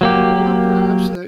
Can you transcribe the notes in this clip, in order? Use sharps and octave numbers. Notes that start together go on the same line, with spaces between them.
F#3 A#3 G4